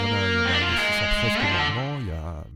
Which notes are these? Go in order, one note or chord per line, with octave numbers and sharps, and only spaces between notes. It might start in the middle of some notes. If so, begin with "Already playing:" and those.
Already playing: A#3
C4
D4
F4
A#3
G#3
D4
F3
D3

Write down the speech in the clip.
y en a, il, y en a, il y a 613 commandements, il y a